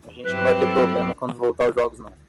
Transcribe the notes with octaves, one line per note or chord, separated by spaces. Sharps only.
G2 F#3 C4 E4 G4 B4
A4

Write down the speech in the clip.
a gente não vai ter problema quando voltar os jogos, não.